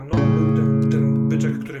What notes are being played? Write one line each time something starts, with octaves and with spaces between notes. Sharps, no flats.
A2 C#3